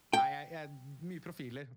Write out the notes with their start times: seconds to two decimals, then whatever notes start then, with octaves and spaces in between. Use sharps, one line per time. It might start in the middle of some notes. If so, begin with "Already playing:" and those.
0.13 G5